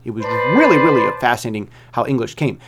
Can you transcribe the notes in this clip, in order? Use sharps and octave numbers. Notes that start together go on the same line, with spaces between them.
B4 C5 D5 A5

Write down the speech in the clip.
It was really really fascinating how English came.